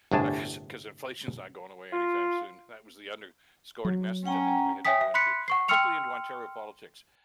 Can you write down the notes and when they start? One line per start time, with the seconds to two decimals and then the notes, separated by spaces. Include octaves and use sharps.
0.12 G1 C2 A2 D4 G#4 A5
1.93 F4
3.85 F#3
4.26 C#4 F#5 G5 A#5
4.85 C#5 E5 G5 G#5 D#6 B6
5.01 E5
5.14 B5 C6 F#6 B6 C#7
5.48 F#5 C#6 C7
5.68 G5 C6 E6 F6 C#7 F7